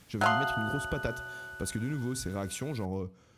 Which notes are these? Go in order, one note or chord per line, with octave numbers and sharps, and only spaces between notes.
F#3 E5 F5 A5 C6 D#6 F#6 F#7